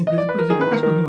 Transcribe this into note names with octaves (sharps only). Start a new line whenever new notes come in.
D#5
D5
B4
A#4
D#3 G#4
B4
D#3 A#4
D#3 A#4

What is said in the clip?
empresa, por exemplo, é a Cachorrinho